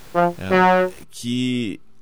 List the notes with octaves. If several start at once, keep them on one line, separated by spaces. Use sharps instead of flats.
F3
F#3